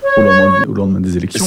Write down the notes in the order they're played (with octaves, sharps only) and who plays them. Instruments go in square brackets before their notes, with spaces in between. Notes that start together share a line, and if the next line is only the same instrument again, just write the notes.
[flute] C#5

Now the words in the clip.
au lendemain, au lendemain des élections.